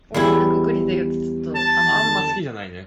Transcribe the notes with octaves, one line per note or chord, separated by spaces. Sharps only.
E2 G3 E4
A5